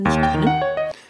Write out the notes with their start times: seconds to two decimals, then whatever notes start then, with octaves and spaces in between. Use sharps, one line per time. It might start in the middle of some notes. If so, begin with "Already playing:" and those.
0.05 D#2
0.23 G5
0.34 D#3
0.47 F#5
0.62 C#5
0.77 D#5